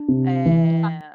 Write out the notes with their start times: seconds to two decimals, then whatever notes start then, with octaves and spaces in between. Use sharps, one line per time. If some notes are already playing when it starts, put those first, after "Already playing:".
Already playing: D4
0.08 C3
0.46 E3